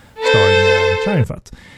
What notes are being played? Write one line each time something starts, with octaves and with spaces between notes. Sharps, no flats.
A4 C5